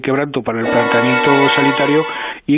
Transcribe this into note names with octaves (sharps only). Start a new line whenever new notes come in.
B3 C#4 D4 F#4 A#4 A5 B5 C#6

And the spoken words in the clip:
quebranto para el planteamiento sanitario y